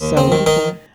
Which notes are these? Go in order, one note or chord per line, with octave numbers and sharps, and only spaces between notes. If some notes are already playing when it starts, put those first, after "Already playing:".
Already playing: D#2
C4
D#3
D#3 D#4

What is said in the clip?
So 44.